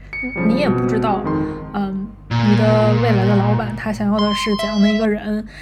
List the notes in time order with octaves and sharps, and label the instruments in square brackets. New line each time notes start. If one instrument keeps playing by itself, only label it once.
[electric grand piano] C#7
C#3 F3 G3
B2 C4
G#3
F2 D#3 C6
[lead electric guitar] A#2
C6
E5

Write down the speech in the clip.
你也不知道，嗯，你的未来的老板他想要的是怎样的一个人？